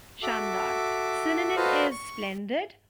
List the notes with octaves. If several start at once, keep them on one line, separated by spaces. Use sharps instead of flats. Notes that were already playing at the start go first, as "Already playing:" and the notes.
F#4 A4 E5 D6
F#4 A4 B4 C5 D#5 F5
C#6